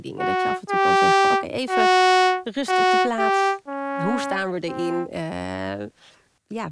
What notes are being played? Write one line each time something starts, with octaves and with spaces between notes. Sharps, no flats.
F#4
G4
F#4
F#4
G4
C#4
C4